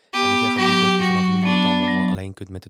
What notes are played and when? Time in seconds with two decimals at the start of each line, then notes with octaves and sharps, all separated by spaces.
0.14 B3 G4
0.57 F#3 G4
1.01 F#3 F#4
1.45 B3 D4
1.88 F#3